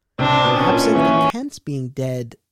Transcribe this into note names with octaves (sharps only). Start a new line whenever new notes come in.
C3 C4 D4
B2 B3
C#4
A#2 A#3
E3 C#4 E4